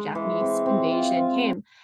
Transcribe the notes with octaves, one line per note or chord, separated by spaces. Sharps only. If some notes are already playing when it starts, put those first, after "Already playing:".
Already playing: G#3
E3
C4
C4
F4
C4